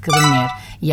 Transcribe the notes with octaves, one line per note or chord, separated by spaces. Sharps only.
F#5 B5 D6 E6 B6